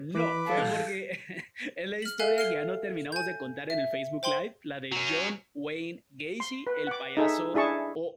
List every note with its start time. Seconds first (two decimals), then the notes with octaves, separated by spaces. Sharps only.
0.15 E3 B4 B5 D6
0.47 A4 F5
2.02 F6 F#7
2.19 A4 E5 F5 G#5 F#6
2.38 F6 C7 G7
3.12 G#5 G6
3.70 E5
4.23 C5 G5 C6 F#7
4.92 F#3 C#4
6.40 C6
6.67 B4
6.87 F#5 D6
7.17 D#4 G#4 A4 E5
7.54 D4 E4 G#4 A5 C#6